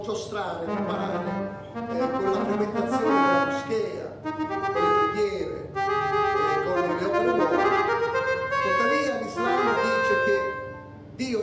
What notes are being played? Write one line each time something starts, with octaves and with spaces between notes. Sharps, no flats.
G#3
G3
F3
G3
F3
G3
A#3
A#3
C4
C4
C4
G#3
A#3
G#3
A#3
C4
D#4
C#4
D#4
D#4
G4
G4
G#4
G4
G#4
G4
G#4
G4
G#4
G4
F4
D#4
F4
F4
D#4
F4
G4
G#4
G4
G#4
A#4
A#4
C5
C5
C#5
C5
C#5
F4
G4
G#4
A#4
C5